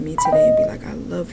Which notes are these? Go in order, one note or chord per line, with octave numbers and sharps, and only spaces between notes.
B5
G5
D#5